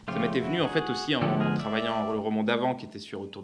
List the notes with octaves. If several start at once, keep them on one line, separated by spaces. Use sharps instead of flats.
C#3 F3 A3 F4 G4
E4 F#4
F#4 G#4
D3 F3 G#3 B3 G4 A4
G#4 A#4
D5 E5